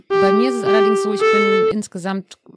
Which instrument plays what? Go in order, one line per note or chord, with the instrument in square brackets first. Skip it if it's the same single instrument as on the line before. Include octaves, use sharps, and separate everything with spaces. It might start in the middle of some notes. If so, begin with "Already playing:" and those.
[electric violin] G4
G4
A4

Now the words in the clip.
Bei mir ist es allerdings so, ich bin insgesamt,